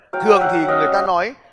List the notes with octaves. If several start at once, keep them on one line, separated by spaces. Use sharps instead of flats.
F#3 F5 G5
F#3 E5 F#5
C#4 D#5 F5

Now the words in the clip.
thường thì người ta nói,